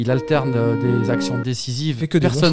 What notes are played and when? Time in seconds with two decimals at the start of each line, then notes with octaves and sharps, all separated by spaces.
0.09 D#4 A#4
0.35 C3
0.60 C#3
0.84 G3
1.08 C#4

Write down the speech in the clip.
il alterne euh, des actions décisives que personnelles.